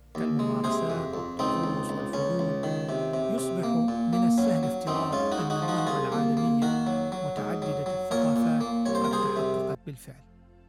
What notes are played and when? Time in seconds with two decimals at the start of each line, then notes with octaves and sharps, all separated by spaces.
0.15 D#2
0.39 G#3
0.64 C3 G#4 C5
0.90 F2
1.14 F2
1.39 C#2 C4 D#4
1.64 C#2
1.89 C#2
2.13 C#2 C#4
2.39 C#2
2.63 D#3
2.89 C3
3.14 C3
3.38 C3
3.63 A#3
3.88 A#2
4.13 A#3
4.38 F#3 C#4
4.63 F#3
4.87 F#2 C4 D#4
5.12 G#2 C#4 F4
5.32 D#4 F#4
5.38 G#2
5.50 D#4 F#4
5.62 F3
5.68 D#4 F#4
5.78 F#4
5.87 C2 F4 G#4
6.12 A#3
6.37 A#3
6.62 D#3 F#4 A#4
6.87 F#3
7.12 F#3
7.37 G#2
7.62 F#3
7.86 F#3
8.11 A#2 A#4 C#5
8.36 A#2
8.61 A#3
8.86 C2 C#5
8.95 C5
9.04 A#4
9.11 C2 G#4 C5
9.36 C3